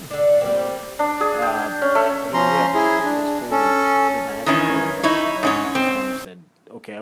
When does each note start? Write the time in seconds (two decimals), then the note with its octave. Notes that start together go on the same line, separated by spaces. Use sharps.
0.10 D3 D4
0.41 G3 A#3 C4
0.99 D4
1.21 G#4
1.42 G5
1.82 C#4
1.95 A3
2.34 F3 C#4 A#5 C6
2.74 E4 G#4
3.04 D4
3.51 C#4 A4
4.46 D#3 E3 C#4
5.03 D#4 E4 C#5
5.43 G#2 C#4 C#5
5.75 C4